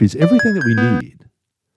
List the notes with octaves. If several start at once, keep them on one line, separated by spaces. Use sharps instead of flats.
D5
G#6
G6
B3